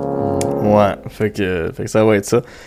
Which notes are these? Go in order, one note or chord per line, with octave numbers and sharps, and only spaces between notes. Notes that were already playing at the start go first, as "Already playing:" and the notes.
Already playing: C#2 C#3 F3 A#3
C4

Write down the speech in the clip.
Mhm. Ouais, fait que, fait que ça va être ça.